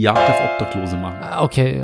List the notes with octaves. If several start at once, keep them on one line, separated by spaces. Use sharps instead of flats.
F4 C5 D5 E5 F5 G#5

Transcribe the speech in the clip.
Jagd auf Obdachlose machen. Ah, Okay,